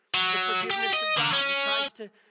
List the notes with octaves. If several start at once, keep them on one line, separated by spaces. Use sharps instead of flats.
F#3
G4
D#5
D3
C#4